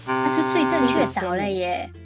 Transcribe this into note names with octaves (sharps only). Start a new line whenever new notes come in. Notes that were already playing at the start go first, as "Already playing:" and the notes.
C3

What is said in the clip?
那是最正确凿了耶。